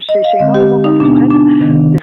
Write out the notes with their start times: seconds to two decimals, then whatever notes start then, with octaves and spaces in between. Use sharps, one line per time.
0.09 D#5
0.24 F5
0.39 D3 G#3 C4 D#5
0.54 G4
0.84 D#4
1.00 B2 B3 D4
1.30 D4
1.60 C3 D#3 B3